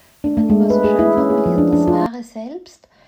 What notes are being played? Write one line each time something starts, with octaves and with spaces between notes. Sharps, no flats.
D4
A3
G#3
B4
G#4
E4
C#4
G#4
F3
D4
D4
F4